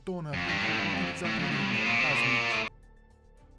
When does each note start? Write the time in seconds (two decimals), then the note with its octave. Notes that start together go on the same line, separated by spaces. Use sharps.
0.33 F2
0.48 G2
0.63 A2
0.79 G2
0.93 F2
1.24 A2
1.39 F2
1.50 A2
1.55 G2
1.70 A2
1.85 A#2
2.00 C3
2.11 A2
2.16 A#2
2.52 A2